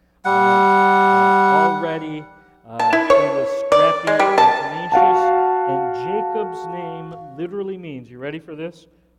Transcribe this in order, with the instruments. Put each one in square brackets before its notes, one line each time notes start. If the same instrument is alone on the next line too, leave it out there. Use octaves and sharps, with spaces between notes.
[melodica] G3 F#5
[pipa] A5
E4
C#5
D5
G#3
G3
A5
[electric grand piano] F#4 F5 F#5 A5